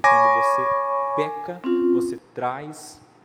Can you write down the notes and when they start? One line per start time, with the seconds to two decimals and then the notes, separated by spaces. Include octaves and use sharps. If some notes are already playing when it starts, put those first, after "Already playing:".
0.04 C#5 G#5 B5 C#6 D6 A#6
1.64 C4 C#4 F4